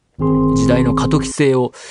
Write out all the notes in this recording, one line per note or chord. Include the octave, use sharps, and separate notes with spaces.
G1 D#3 C4 G#4 C6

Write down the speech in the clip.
時代の過渡期性を、